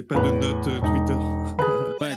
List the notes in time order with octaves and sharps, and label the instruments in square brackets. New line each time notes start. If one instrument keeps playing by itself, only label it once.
[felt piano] E2 A2 B4
E1 D#4
G#4 B4